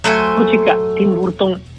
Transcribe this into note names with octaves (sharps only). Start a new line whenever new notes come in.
F#3 A3 C5 G#5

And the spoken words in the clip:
puchica, Tim Burton,